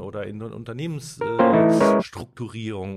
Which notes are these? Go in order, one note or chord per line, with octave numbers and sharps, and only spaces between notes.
A#4
A#3 C#4 F4 C5 G5 A#5
E3 A3 D#4 E4
G#3 C#4 E4 A#4 B4 C#5